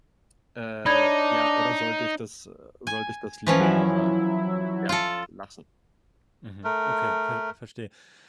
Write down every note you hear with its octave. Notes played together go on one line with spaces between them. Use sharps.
D4 D#4 C#5 D5 B5 G#6
G#5
E3 F3 C#4
F#3 E4
F4 A4
A3 A#4